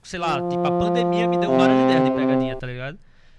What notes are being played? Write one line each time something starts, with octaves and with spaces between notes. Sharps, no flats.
F3
C3
C3